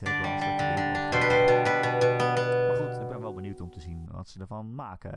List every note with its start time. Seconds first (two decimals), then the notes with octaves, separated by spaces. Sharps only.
0.06 D3 D5
0.24 G3
0.41 G3
0.59 D3
0.77 D3
0.95 D4
1.12 B2 C5
1.21 B4
1.30 G3 C5
1.48 B2
1.65 B2 B4
1.83 B2
2.01 B2
2.20 B3
2.37 B3